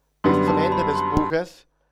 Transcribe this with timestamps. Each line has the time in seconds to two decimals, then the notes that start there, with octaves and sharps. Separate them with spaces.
0.24 F#2 D3 G3 B3 C6
0.48 A5
0.72 B5
0.96 C6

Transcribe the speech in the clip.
bis zum Ende des Buches